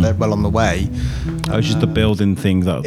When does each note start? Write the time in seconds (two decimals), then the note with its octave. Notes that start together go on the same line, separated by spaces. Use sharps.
0.02 F#2
0.18 E3
0.39 E2
0.63 D2
0.82 B2
0.97 C2
1.10 B1
1.25 E3
1.46 E3
1.58 D3
1.75 E3
1.95 E2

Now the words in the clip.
they're well on the way. Oh, it's just the building thing that.